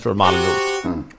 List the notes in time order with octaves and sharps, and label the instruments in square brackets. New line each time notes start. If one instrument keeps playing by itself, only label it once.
[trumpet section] F#4 [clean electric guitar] G4 C5